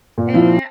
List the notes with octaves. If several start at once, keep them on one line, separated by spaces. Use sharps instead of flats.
A#2
F3 E4